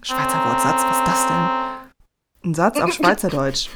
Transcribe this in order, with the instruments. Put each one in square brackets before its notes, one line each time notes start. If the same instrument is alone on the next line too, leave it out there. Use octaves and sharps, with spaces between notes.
[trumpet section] A3 C#4 A#5 [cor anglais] C4